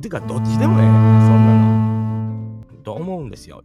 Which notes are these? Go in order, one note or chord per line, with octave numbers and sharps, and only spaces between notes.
A2 A3